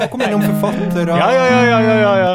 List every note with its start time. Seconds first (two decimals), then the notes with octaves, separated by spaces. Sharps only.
0.27 D#3 G#3
0.74 F3
1.44 A#2 A#3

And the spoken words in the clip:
har kommet innom forfattere og... ja, ja. ja, ja, ja, ja.